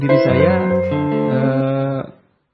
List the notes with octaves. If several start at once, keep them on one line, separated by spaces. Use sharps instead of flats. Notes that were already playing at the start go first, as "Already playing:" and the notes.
Already playing: B4
E4 C5
F#2
C5
F#3
F#2 C5
D3
A3
C4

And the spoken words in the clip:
diri saya uh,